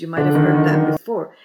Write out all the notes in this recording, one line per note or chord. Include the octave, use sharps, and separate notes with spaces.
D3 D4
D#3
D#3
D#3